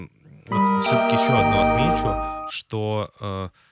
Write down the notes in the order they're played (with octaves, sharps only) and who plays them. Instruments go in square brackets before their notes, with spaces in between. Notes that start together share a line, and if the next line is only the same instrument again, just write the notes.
[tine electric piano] G3 B5 D#6 [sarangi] A#4
[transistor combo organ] A#3 G4 D#5 [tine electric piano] E5 [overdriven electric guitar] G5
[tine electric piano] G#1 [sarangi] D#4
[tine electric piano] D#6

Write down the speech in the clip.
вот все-таки еще одно отмечу, что э,